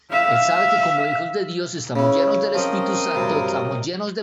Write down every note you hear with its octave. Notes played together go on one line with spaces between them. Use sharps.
E5 F5
C#3 E3 C#4
F3 C4 C#4 A#4 D#5
G2 C3 F#3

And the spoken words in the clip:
Él sabe que como hijos de Dios estamos llenos del Espíritu Santo, estamos llenos de